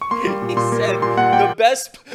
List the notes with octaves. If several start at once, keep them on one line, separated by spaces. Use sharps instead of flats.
C#6
A#3 C6
G3
A#2
A#2 C6
A#3
G3
A#2 C6
A#2 F#5
A#3 G5